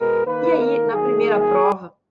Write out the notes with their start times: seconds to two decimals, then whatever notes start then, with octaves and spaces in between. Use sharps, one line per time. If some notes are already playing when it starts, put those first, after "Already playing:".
Already playing: B2 G#3 B3 A#4
0.26 D#3 A#3 B4
0.59 A#4
0.92 D#3 F#3 A#3 G#4